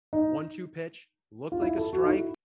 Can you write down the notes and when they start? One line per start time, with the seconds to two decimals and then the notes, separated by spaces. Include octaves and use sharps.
0.13 D#4
1.52 F4
1.62 E4
1.78 A4
1.93 F#4
2.03 D#4
2.08 E4